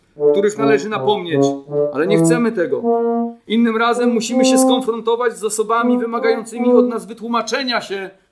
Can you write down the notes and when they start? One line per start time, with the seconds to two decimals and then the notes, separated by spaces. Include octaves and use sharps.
0.18 D3
0.56 C#3
0.93 C3
1.30 C#3
1.68 D3
2.05 E3
2.80 A#3
3.92 B3
4.30 C4
5.79 B3
6.16 C4
6.54 B3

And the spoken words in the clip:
których należy napomnieć, ale nie chcemy tego. Innym razem musimy się skonfrontować z osobami wymagającymi od nas wytłumaczenia się